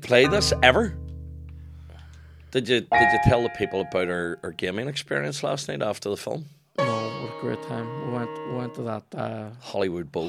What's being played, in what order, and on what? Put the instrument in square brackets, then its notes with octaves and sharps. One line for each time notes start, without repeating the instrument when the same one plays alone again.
[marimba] D#2 B2 D#3 C4 A4
[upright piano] F5 G#5 A#6 D7
[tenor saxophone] D#3 [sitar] C#4 C#5